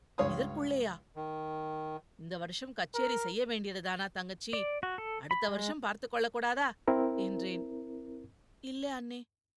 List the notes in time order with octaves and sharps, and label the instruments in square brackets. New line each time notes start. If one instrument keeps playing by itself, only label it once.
[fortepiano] C#2 G2 C#5 F5 C6 D#6
[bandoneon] D#3
[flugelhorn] A#4
[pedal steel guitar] D5
F#4
A4
B5
G#3
[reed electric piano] C4 E4 A#4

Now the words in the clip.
இதற்குள்ளேயா? இந்த வருஷம் கச்சேரி செய்ய வேண்டியதுதானா தங்கச்சி? அடுத்த வருஷம் பார்த்து கொள்ளக்கூடாதா என்றேன். இல்ல அண்ணே.